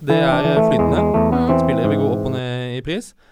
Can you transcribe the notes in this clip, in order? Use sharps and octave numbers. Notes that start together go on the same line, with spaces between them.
E3 E4
D4
E3
A3
E2 G#3
G#3
E2 A3
B3
E3 C4
G#2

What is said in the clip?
Det er eh, flytende. Mm. Spillere vil gå opp og ned i pris.